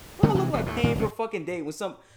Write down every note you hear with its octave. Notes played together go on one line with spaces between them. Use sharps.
D3 G3 A3 B3
C3 E3 G#3
F1 F#2 B2
D#2 A2
A#2 D#3 F3 G3
F1 C#2 C3